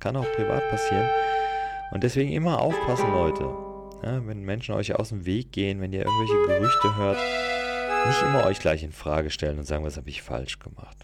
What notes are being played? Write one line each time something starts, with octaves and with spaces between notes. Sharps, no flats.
A4 G5
G3 E4 G#4 A4
G3 G#3 C4
B5
G#4
D5
E6
B5
B3 E5 F5
G#4 E6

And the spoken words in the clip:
kann auch privat passieren. Und deswegen immer aufpassen, Leute. Ja, wenn Menschen euch aus dem Weg gehen, wenn ihr irgendwelche Gerüchte hört, nicht immer euch gleich in Frage stellen und sagen, was habe ich falsch gemacht.